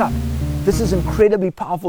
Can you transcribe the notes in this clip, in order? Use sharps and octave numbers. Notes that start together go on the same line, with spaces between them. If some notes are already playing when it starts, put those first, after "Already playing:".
Already playing: A#3
D2 C3
D3
C2 A#2 D#3
D3
D#3
D#3